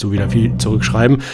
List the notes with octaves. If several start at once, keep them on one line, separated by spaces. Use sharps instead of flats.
F1 B1 G3